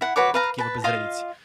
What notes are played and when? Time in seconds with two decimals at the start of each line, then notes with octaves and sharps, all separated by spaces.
0.01 E4 F#5
0.16 F#4 B4 C#5 D6
0.34 B4 F5 A#5
0.58 B4 A5
0.84 F4 D#5 F5 C6